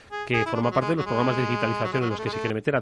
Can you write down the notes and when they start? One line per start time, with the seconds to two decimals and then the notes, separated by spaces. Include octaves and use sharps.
0.11 G#4
0.34 G#4
0.46 E4
0.55 D4
0.62 G#3
0.71 F#3
0.81 G#3
0.98 F#3
1.06 G#3
1.84 F#3
1.93 G#3
2.01 F#3
2.09 G#3
2.18 A3
2.26 G#3
2.33 A3